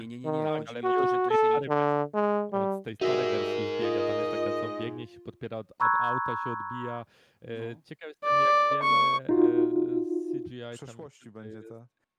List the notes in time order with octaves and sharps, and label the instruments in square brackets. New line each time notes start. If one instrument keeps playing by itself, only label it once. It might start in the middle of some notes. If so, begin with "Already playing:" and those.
[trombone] D#3
F#4
A4
D3
G#3
G3
[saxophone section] G3 D#5 E5 [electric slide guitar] D#4 G#4 [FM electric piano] F#4 [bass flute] A#4
[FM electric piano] F4 [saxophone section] D#5
[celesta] A#5 B5 C#6 E6 F#6 G#6
[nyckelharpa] D5
C#6
[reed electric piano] D#4 F4 F#4